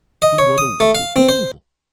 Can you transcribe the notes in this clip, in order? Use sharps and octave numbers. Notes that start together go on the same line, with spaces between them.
D#5
C#5
D#6
A3
F5
C4
C5